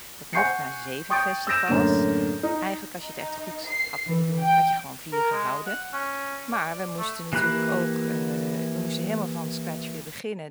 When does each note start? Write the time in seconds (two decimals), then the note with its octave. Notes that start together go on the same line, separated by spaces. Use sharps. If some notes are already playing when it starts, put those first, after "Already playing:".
0.33 F#5 G#5 C#6 G6 C7 C#7
1.10 G5 C#6 D#6 G6 A6 D7
1.47 E6 G6 A6 A#6 D7 E7
1.68 F#2 A2 D3 A#3 E7
2.43 D#4
3.01 D#4
3.68 C7
4.04 E3
4.42 G5
5.12 A#4
5.32 G#3
5.66 F#5
5.93 C#4
6.52 D5
6.99 A3
7.33 E3 A#3 G4 B5 F#6